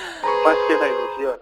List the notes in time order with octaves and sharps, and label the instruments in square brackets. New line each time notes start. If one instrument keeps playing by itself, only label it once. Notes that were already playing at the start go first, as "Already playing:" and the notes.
[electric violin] G#4 [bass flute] B4 [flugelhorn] C5 [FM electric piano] A#5 B5 C#6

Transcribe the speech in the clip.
más que la ilusión.